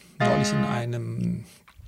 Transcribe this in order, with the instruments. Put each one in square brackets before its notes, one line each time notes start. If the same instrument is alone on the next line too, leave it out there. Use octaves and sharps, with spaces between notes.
[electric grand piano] G#3 D#5 F5 A6